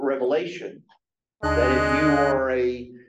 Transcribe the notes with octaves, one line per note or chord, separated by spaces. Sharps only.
D#2 D3 G#3 D4 G#4 D#5 A5 F#6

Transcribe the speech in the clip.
Revelation, that if you are a,